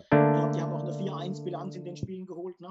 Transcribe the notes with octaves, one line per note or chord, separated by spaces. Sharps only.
D3 A3 A#3 D4